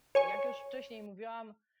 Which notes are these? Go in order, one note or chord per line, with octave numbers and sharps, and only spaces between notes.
C#5 G#5 C#6